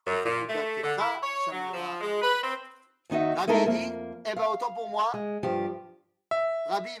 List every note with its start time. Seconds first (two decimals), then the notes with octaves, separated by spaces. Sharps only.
0.06 F#2
0.24 A#2
0.48 A3
0.82 D3
0.99 E4
1.22 C#5
1.51 F#3
1.73 F3
2.01 G#3
2.22 B4
2.42 C4
3.10 D#2 D#3 D#4 F#4 E5
3.47 G#3 A3 D#4 E4 A4 A#4
3.66 F2 A#3
4.36 F5
5.14 G#3
5.43 G2 F3 G4
6.31 E5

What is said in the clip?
ufekudatecha shamera ruchi. Rabbi dit, eh ben autant pour moi, Rabbi